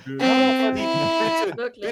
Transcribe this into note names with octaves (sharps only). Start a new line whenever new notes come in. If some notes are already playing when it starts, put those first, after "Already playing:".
C4
E4